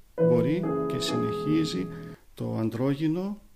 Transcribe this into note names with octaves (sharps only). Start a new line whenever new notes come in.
E3 B4
F#1 G#4
E1 G#4
E1